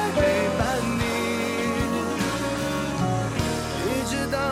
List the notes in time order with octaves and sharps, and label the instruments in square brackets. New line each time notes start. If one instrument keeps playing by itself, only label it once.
[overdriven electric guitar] B3 [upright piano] D4
[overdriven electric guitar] A#3
C#4
E4
D#4
D4
C#4
D4
[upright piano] F#4
[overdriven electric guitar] C#4